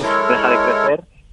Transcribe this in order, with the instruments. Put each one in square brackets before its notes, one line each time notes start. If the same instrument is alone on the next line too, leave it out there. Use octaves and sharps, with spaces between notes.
[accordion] G#3 E4 A4 A#4 C#5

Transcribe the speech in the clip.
deja de crecer